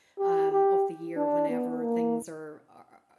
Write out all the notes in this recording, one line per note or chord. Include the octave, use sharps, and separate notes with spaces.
G4
G4
D4
B3
A#3